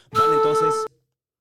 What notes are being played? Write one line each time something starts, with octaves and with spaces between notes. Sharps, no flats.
A4 E6